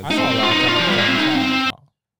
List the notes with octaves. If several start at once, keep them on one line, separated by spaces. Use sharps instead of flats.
D#4
C4
F4
D#4
F4
F3
G3
A#3
C4
D#4
C4